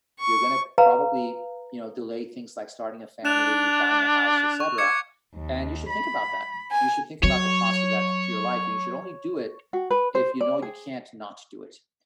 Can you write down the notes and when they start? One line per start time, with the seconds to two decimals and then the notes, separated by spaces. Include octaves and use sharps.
0.20 C#6
0.78 B4 F5 A#5
3.25 D4 F#6 E7 F7
4.60 C#6
4.78 D6 G#6 C#7
5.34 D#2
5.90 B5
6.71 G#5
7.23 F#3 C#5
9.73 F#4
9.91 B4
10.15 C5
10.41 D5
10.62 G#4